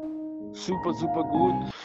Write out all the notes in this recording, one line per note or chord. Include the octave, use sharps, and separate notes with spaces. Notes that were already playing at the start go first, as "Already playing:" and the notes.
Already playing: D#4
G#3
A#5
A#2
F5
F5
C2 G#5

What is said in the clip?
super, super gut.